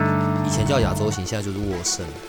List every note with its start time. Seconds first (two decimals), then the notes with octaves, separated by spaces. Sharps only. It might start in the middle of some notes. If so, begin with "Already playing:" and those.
Already playing: G2 D3 A3 D#4